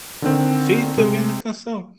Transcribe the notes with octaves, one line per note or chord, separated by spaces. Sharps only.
D3 D#3 C4
C3 G#3